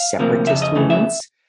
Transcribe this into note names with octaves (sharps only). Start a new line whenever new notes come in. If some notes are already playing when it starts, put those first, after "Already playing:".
Already playing: F5
D2 C3 F3 A#3
F2 C#3 E5
D#5
F2 C#3 E3 A3
E5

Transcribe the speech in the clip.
separatist movements.